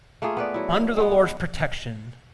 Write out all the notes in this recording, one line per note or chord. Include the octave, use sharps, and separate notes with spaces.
A3 A#3 F4 G#4
B3 B4 D5
F#3 E4
G#3 B3